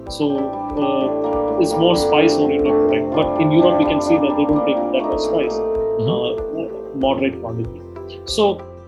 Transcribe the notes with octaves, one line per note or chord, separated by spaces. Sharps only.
G3
G4
D4
G3
D4 G4
A2
G3 A#3
A2
G3 A#3
D3
A3 C4
D3
A3 C4
C3
G3 D4 F4
C3
G3 D4 F4
G3
A#3 D4
G3
A#3 D4
A#2
A3 D#4
A#2
A3 D#4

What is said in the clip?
So uh, is more spice oriented product but in europe we can see that they don't take that much spice mm-hmm. uh, moderate quantity so